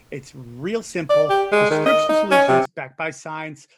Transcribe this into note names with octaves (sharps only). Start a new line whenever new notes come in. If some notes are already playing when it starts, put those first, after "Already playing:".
D5
G4
G#3
D#3
D#5
D#4
C#4
C3